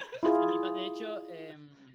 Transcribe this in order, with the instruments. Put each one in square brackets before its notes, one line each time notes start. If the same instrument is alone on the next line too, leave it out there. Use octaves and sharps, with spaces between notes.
[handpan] E4 F4 G#4